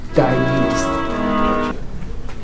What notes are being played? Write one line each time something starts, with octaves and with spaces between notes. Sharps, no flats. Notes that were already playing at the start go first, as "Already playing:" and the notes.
D#3 F#3 C#4 E4
D#3 G#3 B3